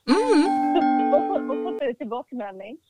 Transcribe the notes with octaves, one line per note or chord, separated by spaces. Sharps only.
D4 A5
D4
B3 G5
D4
B3 G5
A4
D4
B3
A4